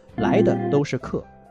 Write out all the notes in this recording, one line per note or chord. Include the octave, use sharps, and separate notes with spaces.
A#2 G3 C4 F4
G4
G4
F4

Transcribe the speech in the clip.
来的都是客，